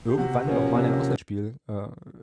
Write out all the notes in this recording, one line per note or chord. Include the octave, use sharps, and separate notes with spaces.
G4
C3 F#4
F3 A#3 C#4
C3